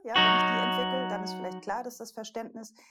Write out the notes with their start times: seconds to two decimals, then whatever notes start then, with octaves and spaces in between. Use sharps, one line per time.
0.16 F#3 D#4 F#4